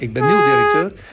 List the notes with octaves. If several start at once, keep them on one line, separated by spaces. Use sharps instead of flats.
G#4